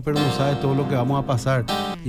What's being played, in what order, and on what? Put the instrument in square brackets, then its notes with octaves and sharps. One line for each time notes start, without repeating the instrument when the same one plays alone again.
[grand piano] G2
[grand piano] F2 G#2 [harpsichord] D3 F3 A#3 F4
[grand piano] G2
F2
G2
F2
G2
F2 G#2
[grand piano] G2 [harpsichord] D3 G#3 D#4 G4